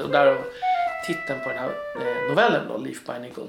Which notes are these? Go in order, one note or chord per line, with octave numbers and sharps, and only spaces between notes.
C5
B4
F#5
F5
E5
D5
A#4
B4